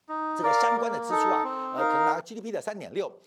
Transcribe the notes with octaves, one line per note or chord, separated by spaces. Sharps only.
D#4
A#4 D5 F5
A#3
D#4 A4
C4
D#4 A#4 F5